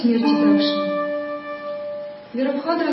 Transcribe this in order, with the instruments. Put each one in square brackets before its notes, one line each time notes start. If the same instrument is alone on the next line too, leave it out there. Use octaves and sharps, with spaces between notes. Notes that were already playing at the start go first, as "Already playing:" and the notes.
[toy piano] D4 A5 C6 [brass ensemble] D5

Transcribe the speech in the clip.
смерти Дакши. Верабхадра